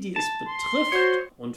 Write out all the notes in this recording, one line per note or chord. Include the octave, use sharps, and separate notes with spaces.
A5
C6
F#4 C5 C#5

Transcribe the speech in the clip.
die es betrifft und